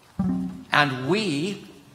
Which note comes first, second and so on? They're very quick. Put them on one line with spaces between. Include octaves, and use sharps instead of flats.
G3 F#3 C4